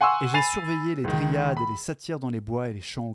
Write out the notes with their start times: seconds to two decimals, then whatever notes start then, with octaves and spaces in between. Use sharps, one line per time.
0.01 F#5 G#5 C6 C#6 E6
0.34 G#5 B5 A6 C7 D#7 F7
1.04 C#2 D#3
1.57 B5